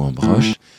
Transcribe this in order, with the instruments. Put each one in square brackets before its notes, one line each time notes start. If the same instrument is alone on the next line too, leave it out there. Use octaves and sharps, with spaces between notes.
[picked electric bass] A2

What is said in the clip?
en broche,